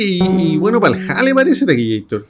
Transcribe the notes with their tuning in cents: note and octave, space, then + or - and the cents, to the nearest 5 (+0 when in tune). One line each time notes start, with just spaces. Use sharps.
F#3 +25